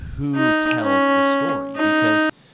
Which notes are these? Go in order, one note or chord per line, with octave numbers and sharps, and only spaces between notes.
D#4
C#4
D#4